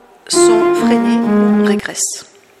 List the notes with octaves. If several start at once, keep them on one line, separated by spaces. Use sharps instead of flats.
F4
A#3
G#3